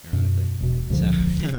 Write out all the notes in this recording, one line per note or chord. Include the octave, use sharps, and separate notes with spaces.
F#2 B2
E1 B2
C#2 A#2 D3 F3